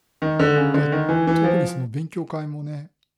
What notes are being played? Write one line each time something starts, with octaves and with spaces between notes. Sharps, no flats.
D#3
D3
C#3
D3
D#3
E3
E3
F3